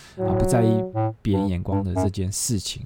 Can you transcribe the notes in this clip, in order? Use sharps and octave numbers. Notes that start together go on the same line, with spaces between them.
A2 F#3
A2
G2
G2
F#2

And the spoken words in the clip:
啊、不在意别人眼光的这件事情。